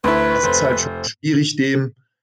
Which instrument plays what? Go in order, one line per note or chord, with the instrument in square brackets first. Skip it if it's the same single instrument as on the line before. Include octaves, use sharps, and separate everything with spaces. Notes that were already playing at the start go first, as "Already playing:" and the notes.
[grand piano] D2 E4 [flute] B4
[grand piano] F1 C5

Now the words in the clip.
Und das ist halt schon schwierig, dem